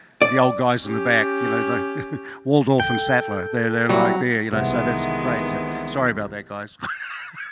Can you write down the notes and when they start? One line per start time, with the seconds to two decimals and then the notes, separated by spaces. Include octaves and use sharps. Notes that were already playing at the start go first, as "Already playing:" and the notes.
0.22 D5
0.84 C#4 G4
2.80 A4 G5
3.89 F#3 G3 C4 E4 G4
4.52 C2 D#3 E3 G#3 B3 C5 E5 F#5